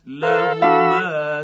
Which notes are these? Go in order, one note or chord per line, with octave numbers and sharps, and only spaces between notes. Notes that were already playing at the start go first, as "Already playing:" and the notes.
A4 A#4 C5 F5
D4 F#4 F5 B5 E6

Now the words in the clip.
لهما